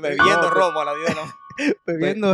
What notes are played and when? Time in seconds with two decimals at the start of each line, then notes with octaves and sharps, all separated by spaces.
0.19 C#6 D6 F#6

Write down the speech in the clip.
bebiendo No, romo a 10 de la mañana. Te, Bebiendo